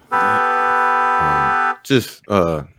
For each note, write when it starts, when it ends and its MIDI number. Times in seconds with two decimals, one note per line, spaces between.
0.12 1.71 59
0.12 1.71 67
0.12 1.71 69
0.12 1.71 71